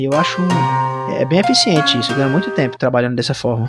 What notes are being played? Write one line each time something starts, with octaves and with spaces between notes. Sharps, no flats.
G4 B4 C5
C3 A#5
F5
C#4
D#4 G4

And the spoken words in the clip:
E eu acho é bem eficiente isso, ganha muito tempo trabalhando dessa forma.